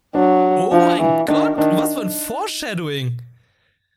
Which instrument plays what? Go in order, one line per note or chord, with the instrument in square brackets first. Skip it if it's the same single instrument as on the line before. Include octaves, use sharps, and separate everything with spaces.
[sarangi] F#3 [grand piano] D4
[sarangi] F3 [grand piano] D4
[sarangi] E3
[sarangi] D#3 [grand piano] D4
[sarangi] D#3 [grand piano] D4